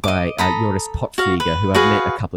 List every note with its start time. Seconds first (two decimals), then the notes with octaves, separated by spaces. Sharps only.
0.04 D#5 D6
0.38 A4 A#5 B5 D#6
1.18 F#4 F5
1.40 B4
1.75 F#4 G#4 B4 F5